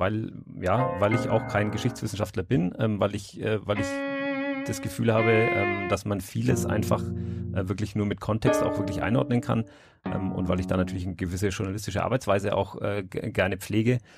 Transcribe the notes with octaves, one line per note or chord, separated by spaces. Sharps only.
B4 C5 D#5 F5 A5 C6
C#2 A#2 C4 D#6 F#6 C7
C#4
F4
F#2 A#2 F3
D4 G#4 A4 D#5
F#2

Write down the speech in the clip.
weil ja, weil ich auch kein Geschichtswissenschaftler bin, ähm, weil ich, äh, weil ich das Gefühl habe, ähm, dass man vieles einfach äh, wirklich nur mit Kontext auch wirklich einordnen kann ähm, und weil ich da natürlich eine gewisse journalistische Arbeitsweise auch äh, gerne pflege.